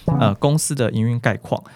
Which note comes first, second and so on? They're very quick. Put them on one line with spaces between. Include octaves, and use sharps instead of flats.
E3 C#3 B3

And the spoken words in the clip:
呃公司的营运概况。